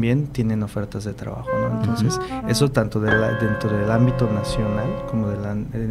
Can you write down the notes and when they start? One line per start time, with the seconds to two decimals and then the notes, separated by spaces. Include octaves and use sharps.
1.47 C5
1.69 A3
1.86 A#3
2.05 F#4
2.29 C4
2.42 A3
3.08 C3 F3 C#4 C5 G6 G#6